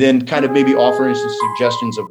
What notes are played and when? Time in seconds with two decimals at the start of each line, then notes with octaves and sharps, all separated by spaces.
0.34 C4
0.47 G#4
1.40 B5 C6